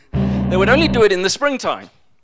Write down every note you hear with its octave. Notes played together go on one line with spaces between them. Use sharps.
D2 C3 G3 A#3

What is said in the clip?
they would only do it in the springtime.